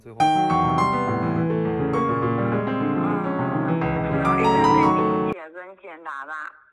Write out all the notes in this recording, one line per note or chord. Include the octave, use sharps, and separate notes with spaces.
D#3 G5
F#3
E2 C#6
C3
G3 C6
B3
A2
E3
E3
A3
E2
C#3
A#3 C#6
A#2
A#2
G3
G#3
C4
D3
F3
G#3
C#4
C3
D#3
E3
C#2
C#2
C#3
F#3 D6
A3 A#5
G#2
B5
D#3
F#3 C#6
A3